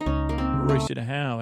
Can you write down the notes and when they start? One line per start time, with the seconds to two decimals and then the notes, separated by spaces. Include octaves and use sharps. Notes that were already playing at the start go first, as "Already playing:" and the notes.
0.01 D#4
0.06 C#2 C#4
0.29 A#3
0.38 C4
0.53 C#3
0.69 A3